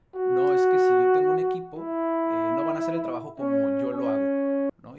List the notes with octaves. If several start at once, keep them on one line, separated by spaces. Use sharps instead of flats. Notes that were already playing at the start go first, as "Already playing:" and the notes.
F#4
E4
C#4
C#4